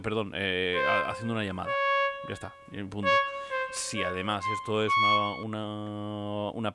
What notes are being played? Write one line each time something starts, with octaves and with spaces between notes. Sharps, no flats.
C5
C#5
C#5
C5
C#5
C6
C#6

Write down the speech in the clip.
perdón, eh, haciendo una llamada. Ya está, punto. Si además esto es una, una,